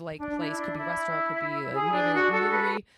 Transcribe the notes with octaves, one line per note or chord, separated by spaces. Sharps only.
D4
E4
D4
E4
G#4
D4
F#4
A4
B4